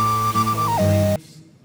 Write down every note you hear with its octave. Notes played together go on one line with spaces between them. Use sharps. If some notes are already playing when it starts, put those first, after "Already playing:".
Already playing: A2 D6
A2 D6
D6
D6
A#5
G2 D#5